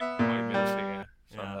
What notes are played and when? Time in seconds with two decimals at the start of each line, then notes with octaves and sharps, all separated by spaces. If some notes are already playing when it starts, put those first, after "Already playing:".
Already playing: B3 E5
0.19 A#2
0.54 G3